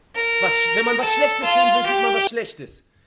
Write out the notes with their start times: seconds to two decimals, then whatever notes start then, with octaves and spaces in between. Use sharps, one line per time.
0.16 A#4
1.01 A4
1.43 F4
1.86 G4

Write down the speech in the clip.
Was, wenn man was Schlechtes sehen will, sieht man was Schlechtes.